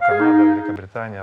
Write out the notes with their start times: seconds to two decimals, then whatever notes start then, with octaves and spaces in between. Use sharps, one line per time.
0.01 F5
0.11 G#4
0.20 D#4